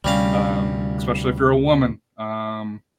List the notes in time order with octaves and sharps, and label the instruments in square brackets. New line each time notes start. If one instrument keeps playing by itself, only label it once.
[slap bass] D2 C3 [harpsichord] G3 C#4 F5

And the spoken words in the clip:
um, especially if you're a woman, um,